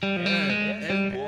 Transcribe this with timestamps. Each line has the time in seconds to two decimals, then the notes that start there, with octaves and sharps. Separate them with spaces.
0.03 G3
0.17 F3
0.26 G3
0.50 G#3
0.90 G3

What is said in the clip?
S, Euh, S. L pour?